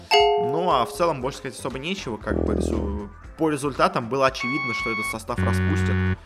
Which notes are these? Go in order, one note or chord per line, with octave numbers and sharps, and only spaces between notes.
G#4 F5 F#5 A5
E1 D2
C#6
F#2